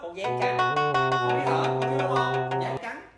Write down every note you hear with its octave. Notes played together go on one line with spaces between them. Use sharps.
B2 B3
B3
B2
F#4
D3
F#4
C3 F#4
F#4
B2
F#3
C3
B3
F#3
F#3
F#3
F#4
F#3
F#3